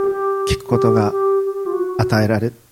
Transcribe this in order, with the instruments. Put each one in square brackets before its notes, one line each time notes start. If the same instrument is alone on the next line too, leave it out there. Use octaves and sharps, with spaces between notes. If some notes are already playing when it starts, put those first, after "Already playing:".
Already playing: [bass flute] G4
G4
G4
G4
F4
F#4
F#4